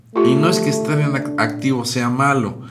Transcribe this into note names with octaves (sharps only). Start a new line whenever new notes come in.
A3 F4 G4
D4